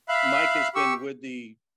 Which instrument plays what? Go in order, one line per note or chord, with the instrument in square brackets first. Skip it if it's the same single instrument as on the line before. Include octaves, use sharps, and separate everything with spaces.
[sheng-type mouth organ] E5 F5 B5 F#6
G4 C#6 E6